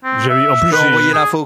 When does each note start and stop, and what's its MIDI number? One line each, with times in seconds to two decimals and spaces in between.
0.04 0.25 60
0.29 0.68 76
0.72 1.13 71
1.13 1.29 68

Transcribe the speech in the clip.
J'avais en je plus peux envoyer l'info